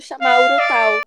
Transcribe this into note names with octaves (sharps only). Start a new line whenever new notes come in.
F5
D5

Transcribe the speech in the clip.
chamar o Urutau.